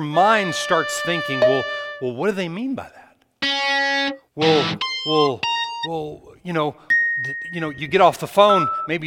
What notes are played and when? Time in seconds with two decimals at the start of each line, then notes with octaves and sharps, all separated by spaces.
0.14 D5
1.42 D#5
3.43 C#4
4.43 G#2 E3
4.82 C6
5.44 A#5
6.90 A#6
8.50 E6